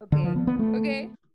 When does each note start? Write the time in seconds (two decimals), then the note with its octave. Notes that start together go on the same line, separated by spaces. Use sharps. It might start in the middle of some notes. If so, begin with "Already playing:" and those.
0.12 D3
0.24 F3
0.36 B3
0.47 B3
0.59 A3